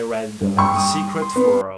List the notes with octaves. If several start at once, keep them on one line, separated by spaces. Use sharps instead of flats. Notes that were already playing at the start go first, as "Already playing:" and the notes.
G2
G5 C#6
G3 D#6
C6
B3